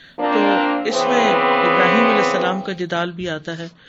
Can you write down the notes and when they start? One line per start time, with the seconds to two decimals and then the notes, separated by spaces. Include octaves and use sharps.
0.19 F3 A#3 C4 D4
0.90 C#3 E3 B3 C4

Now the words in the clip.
تو اس میں ابراہیم علیہ السلام کا جدال بھی آتا ہے